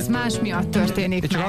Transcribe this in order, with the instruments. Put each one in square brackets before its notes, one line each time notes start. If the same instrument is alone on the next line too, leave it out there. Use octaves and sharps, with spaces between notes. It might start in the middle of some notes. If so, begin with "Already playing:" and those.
Already playing: [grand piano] B2
[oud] D#3
[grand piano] A3
[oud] F#3
[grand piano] E2 [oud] G#3
[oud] G#3
F#3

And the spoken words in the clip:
az más miatt történik Csak meg.